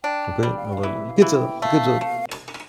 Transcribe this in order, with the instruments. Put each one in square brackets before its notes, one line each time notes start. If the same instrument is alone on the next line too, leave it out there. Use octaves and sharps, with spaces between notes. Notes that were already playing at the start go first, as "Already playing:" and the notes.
[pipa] D4 [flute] G5
[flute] G5
[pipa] G3
[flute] F5
G5
F5
[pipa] E3 [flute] E5
[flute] F5
[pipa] E3
[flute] G5
[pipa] A3 [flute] F5
[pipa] A3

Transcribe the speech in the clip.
אוקיי? אבל קיצר, קיצר.